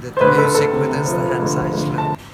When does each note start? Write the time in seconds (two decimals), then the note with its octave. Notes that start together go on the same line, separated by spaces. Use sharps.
0.17 C5
0.20 D2 B4
0.38 D2 A4
0.54 D2 A4
0.72 C3
0.88 C3
1.05 F3
1.22 F3
1.39 D2
1.56 F3
1.73 D2
1.98 A5